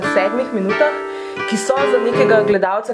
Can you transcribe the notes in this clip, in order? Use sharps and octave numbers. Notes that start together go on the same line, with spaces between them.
A3 D4 E4
G4 A4 A#4 E5
G4 B4
G#3 C4 G4 G#4 A#5
C3 E3 G#3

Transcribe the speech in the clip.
sedmih minutah, ki so za nekega gledalca,